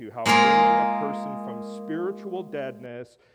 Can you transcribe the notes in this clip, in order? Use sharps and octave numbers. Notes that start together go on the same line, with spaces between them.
G#3 A#3 F4 G#4 A#4